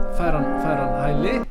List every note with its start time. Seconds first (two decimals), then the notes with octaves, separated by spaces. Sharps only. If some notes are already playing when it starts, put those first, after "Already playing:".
Already playing: G#2 G3 A#3
0.25 C4
0.34 G#2 G3 A#3 C#4
1.14 F2 C3 D#3 G3 A#3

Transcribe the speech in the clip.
fær hann, fær hann hæli